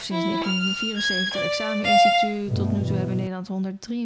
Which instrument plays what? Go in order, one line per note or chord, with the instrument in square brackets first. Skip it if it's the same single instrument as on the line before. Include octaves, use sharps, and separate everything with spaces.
[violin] E4
F6
G#6
D5
F5
[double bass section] G2 B2 A3
B2 E3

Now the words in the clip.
Sinds 1974 exameninstituut. Tot nu toe hebben in Nederland